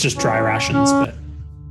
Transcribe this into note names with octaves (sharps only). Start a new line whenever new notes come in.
E3 G3 C4 C#4
C#4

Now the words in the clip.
just dry rations, but